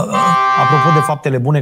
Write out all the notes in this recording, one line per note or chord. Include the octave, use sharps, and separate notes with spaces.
G5 C6 D6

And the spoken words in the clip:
Apropo de faptele bune